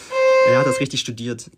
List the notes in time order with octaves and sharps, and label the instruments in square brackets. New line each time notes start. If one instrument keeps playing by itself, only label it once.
[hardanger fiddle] C5